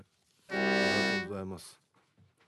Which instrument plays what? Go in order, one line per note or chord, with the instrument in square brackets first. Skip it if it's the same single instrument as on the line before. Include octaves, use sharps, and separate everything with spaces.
[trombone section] C2 C3 [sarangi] G3 [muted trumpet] F#4